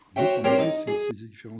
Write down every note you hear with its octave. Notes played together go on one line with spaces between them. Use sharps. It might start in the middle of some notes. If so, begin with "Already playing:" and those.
F#4 C5 C#5 E5 G5
C4 G4 A#4 C5 C#5 G5
D#4
G#4